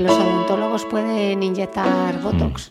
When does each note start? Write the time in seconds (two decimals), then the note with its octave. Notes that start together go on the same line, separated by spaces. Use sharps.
0.07 A3 E4 C#5 B5
1.83 B3 C#4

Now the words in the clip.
los odontólogos pueden inyectar Botox.